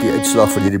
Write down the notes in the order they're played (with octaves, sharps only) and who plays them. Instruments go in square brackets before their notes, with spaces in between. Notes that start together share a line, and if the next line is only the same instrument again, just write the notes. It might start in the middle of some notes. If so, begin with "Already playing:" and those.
Already playing: [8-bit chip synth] C#4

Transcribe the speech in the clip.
die uitslag van hierdie